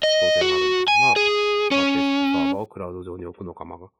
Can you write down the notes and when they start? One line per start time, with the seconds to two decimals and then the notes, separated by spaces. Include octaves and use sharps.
0.03 D#5
0.41 F#4
0.88 G#5
1.16 G#4
1.71 C#4